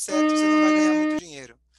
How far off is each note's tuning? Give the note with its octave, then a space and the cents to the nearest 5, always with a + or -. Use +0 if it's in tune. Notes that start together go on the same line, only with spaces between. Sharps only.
D#4 -25